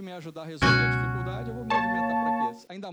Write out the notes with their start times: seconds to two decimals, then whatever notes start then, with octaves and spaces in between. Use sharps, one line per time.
0.62 C#2 B2 F#3 C#4 F#4 G#5
1.70 A#3 C#5 A5